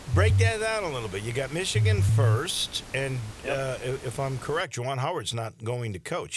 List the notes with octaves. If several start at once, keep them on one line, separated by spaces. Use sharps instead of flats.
F#2
G2
A2
G2
G2
A2